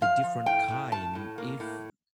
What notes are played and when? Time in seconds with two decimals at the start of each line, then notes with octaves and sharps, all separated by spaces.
0.01 F3 F5
0.23 F3
0.46 A2 G5
0.70 A2
0.92 A2 A5
1.15 A2
1.38 A#3
1.60 A2